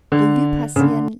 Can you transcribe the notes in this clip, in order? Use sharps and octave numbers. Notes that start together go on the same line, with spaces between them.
D3
C#3
D3